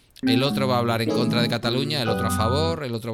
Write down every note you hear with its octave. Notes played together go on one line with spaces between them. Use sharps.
C3 G5
G#2 F#4
D#3 E3 A3 C#4 E4 G#4
A#2 F#4
F#2 G3 B3 G4 D#6 F#6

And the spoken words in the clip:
El otro va a hablar en contra de Cataluña, el otro a favor, el otro